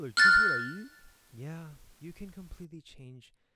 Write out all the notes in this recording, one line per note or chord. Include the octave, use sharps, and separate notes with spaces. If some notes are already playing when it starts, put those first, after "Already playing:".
F6 F#6 A6